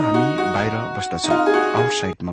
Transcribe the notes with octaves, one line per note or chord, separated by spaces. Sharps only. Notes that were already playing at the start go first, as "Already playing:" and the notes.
Already playing: D#4
F#4
F#4
D#4
F4
G#4
F#4
G#4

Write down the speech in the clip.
हामी बाहिर बस्दछौ आउटसाइडमा